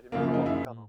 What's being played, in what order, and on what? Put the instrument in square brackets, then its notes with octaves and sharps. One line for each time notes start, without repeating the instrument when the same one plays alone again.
[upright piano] F#2 C#3 F3 A#3
D#4
E4